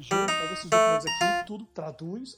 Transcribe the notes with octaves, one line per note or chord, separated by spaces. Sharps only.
G3
D#4
A3
A#5
F4